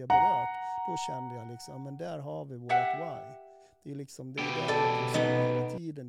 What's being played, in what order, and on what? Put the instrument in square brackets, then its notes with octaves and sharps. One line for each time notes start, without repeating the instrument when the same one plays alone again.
[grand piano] F#5 A#5
[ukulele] G4 E5 F#5 G5
[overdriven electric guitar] B2 G4
[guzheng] A4 D5
B3 D#4